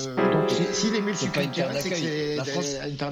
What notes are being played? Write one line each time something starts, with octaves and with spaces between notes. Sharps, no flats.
F#3 G3 E4 G#4 C5